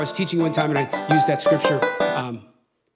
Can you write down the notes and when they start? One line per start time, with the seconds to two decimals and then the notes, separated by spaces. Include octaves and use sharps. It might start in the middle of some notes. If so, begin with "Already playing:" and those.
Already playing: F3 A3 D4
0.39 F3 A3
0.58 F5
0.76 A5
0.93 G3 B3 D4 B5
1.11 G5
1.46 G3 B3 D4 D5
1.65 C5
1.82 B4
2.00 E3 G3 B3 D4